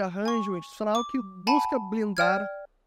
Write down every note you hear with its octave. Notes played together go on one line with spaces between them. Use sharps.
G#5 C#6
D6
F#5 G#5 A5 B5
D5 G5 F6 G#6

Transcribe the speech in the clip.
arranjo institucional que busca blindar